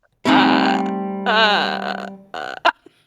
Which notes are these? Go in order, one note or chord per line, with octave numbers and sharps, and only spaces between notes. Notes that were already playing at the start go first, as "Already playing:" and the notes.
G3 A3 C4 D#4